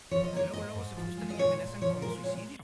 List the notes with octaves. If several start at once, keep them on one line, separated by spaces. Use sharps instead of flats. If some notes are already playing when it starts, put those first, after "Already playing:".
F3 C#5
D#5
A#3 C#5
G#2 D#5
G#2
F3
G#3
D#5
A#2 C#5
A#2
F3 C#5
G#3 A#4
A#2 C#5